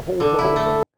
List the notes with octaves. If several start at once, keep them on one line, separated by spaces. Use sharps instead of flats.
D3
E4
A3